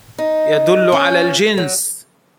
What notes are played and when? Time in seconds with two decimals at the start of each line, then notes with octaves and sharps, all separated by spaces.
0.18 D#4
0.92 C#4
1.58 F#3